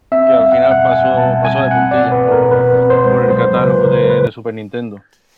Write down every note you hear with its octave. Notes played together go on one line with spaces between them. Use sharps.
C4 E5
F5
G3
F#5
B2
F#5
G3 G#5
B2 A5
C4 G#5
C4 F#5
D5
B2
B4
B2
A#4
B2 B4
C4
C5
G#3
F#3 C5
C#3 B4
C#3 A#4
C#3 B4